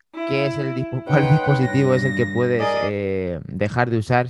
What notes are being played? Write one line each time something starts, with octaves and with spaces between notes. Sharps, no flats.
E4
D#4 B4 C#5 F#5 G5 C6
G2 A#6
G#4 A#4 D5 D#5 G#5